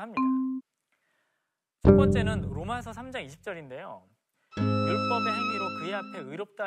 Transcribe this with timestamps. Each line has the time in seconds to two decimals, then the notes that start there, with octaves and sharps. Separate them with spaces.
0.17 C4
1.85 F1 G2 G3
4.57 G#2 G#3 C4 E6